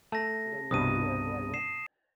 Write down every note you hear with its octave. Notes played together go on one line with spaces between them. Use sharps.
A3 A5 A#6
C2 G2 B2 D#6 D#7
C7 E7